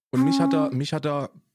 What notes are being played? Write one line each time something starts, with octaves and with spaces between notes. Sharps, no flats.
C4
C#4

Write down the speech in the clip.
Und mich hat er, mich hat er